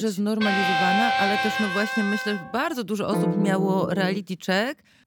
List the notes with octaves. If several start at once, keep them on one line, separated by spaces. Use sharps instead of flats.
C5 C#5 G5
E3 F3 D#4 F4 A4 B4